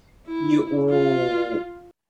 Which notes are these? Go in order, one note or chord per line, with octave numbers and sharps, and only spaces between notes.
E4
F4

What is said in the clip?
E o,